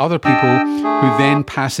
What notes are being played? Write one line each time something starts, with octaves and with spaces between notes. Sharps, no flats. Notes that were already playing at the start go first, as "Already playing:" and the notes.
D4 G4 D#5 G5 E6
A3 G#4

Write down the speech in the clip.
other people who then pass